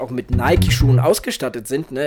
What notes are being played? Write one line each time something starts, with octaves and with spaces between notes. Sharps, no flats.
F#2
F#2
F#2
A#2
B2